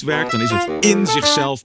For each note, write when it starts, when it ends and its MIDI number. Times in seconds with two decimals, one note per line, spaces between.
0.10 0.28 47
0.29 0.48 76
0.50 0.66 65
0.67 0.77 39
0.80 1.04 41
1.07 1.17 69
1.23 1.43 62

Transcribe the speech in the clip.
werkt, dan is het in zichzelf